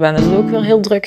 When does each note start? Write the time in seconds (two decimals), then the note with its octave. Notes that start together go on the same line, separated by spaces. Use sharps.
0.17 D3 E3 A3